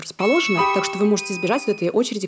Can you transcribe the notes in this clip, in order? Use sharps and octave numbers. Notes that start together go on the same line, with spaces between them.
C#6 E6
G4 B5 D#6
D#7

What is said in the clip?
расположены, так что вы можете избежать вот этой очереди,